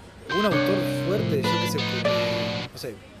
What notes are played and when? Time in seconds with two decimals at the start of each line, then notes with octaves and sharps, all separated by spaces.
0.30 C#2 C6 G6
0.51 C2 D4 C#5
1.18 A2 F3 A3
1.44 D4 B4
1.78 B3 D#4
2.05 B2 D4 D5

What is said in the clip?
un autor fuerte, yo que sé, eh, no sé,